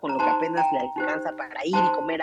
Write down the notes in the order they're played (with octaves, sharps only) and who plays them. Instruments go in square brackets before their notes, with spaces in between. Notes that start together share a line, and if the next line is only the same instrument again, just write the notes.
[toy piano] A#5
D#4 G4 C5 A5 C6
G5 A#5
D#4 G4 C5
D#4 G4 C5 A5 C6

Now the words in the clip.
con lo que apenas le alcanza para ir y comer